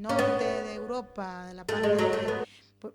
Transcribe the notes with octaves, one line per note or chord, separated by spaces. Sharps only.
C#4
B3
A3
G#3
F#3
A3
B3